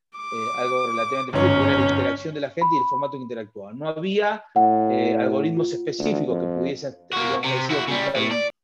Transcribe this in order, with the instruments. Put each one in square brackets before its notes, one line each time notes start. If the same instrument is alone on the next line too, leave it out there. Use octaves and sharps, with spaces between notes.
[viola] D6
[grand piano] G1 G#2 C#5 [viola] C#4
[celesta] B5
[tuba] A2 [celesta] F#5
[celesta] F4
[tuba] D2
F2
[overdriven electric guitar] A#3 F#4
C3
E4 F#4
C#3 G3
A2
D5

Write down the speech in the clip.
eh, algo relativamente fácil porque era la interacción de la gente y el formato que interactuaba. No había eh, algoritmos específicos que pudiesen, digamos, ahí sí ocultar un,